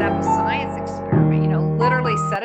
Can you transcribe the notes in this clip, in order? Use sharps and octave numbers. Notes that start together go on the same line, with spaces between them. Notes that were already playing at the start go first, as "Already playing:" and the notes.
Already playing: F#1 F#2 E3 G3
G5
A5
D#2 D#3 G3
B5
D#6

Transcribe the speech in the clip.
up a science experiment. You know, literally set